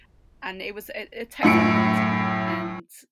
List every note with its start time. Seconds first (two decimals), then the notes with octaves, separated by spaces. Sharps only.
1.43 F#2 A2 C#7 D7